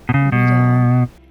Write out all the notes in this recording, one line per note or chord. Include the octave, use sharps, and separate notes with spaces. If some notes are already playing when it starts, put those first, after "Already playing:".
B2
C#3
B2